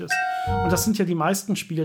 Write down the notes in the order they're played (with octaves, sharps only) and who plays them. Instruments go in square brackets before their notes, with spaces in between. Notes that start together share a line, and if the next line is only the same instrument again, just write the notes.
[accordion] F5 [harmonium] F#5 [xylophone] G6 A#6 E7
[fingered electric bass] F1 G2 [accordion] A#4